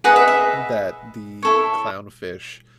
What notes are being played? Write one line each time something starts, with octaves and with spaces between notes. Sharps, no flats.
G#4 B4 D#5 F#5
E5
E5
E4 A4 C#5